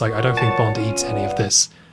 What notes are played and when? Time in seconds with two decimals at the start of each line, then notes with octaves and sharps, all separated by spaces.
0.02 A#2 B3 F#4
0.37 C#5 A5
0.75 C#4 F4
0.98 G2 B3